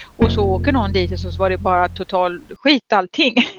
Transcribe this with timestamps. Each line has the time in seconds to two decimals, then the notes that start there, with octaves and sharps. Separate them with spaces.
0.22 F1 F2 A#3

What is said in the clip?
och så åker någon dit och så var det bara total skit allting.